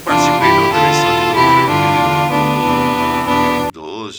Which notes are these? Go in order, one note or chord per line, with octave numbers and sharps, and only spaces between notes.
E2 C3 E3 D4 F4
G2 E3 E4 G4
E2 D3 F4 A4
E2 B2
E2 C3 E3 E4 G4
G2 D3 D4 F4
E2 D3
D2 D3 B3 D4
E2 C3 E3
E2 C3 E3
E2 B2 B3 D4